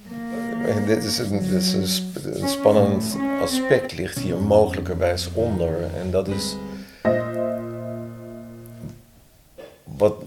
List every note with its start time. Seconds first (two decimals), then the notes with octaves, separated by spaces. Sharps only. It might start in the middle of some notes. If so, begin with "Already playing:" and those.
0.11 A#3
1.33 F#3
2.42 C#4
2.75 A2
3.15 C#4
3.53 C4
4.16 B2 D#3 E3 C#4
4.30 F2 B3
5.39 D#3
6.27 D2 G3 G#3 C4 B4
7.05 A#2 C5 D#5 E5 A#6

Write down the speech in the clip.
Dit is, een, dit is een, een spannend aspect, ligt hier mogelijkerwijs onder. En dat is. Wat